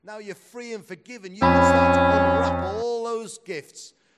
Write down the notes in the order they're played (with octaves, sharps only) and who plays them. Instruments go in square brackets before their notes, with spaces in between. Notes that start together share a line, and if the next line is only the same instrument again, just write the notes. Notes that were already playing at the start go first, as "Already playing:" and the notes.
[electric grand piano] F2 B5 [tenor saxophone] C#4